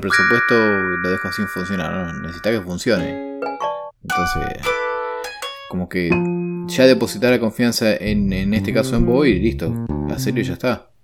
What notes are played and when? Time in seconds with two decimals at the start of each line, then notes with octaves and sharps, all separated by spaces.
0.10 D6 F6 F#6 G#6 A#6 D7
2.96 C#4 G#4
3.42 B4 G#5
3.60 D5 A5 C#6
4.10 F#5 D6
4.63 E4 A4 B4 D6
5.24 G#5
5.42 C#5
6.10 F3 D#7
8.07 E1
8.56 G2
8.71 C3
8.98 F3
9.31 C#2
9.67 A#2
9.89 D2
10.17 C3